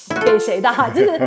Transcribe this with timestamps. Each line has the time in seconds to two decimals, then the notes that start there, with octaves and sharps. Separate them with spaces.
0.10 E4
0.16 F#4
0.21 A4
0.26 F4